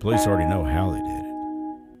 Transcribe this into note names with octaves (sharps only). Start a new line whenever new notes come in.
D#4 G#5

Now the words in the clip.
Police already know how they did it.